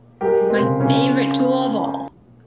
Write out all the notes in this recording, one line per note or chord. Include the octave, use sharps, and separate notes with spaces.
G#3 G4 A#4
G#3
C4
C#3
C#3 C#4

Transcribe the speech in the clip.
My favorite tool of all.